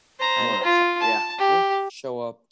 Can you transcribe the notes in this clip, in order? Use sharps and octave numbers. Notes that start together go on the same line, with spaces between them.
C5 A#5
F4
A5
G4